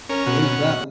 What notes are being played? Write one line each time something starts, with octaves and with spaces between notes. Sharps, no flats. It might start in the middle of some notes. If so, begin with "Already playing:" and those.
C#4 A#4
B2 F#4
C#4
B2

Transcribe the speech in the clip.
علباء